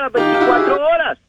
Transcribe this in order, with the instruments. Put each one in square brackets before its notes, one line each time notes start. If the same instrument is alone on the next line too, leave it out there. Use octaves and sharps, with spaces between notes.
[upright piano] D#4 F4 [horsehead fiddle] G4
[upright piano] F4
E4 F#4
G#4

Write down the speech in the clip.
a las 24 horas.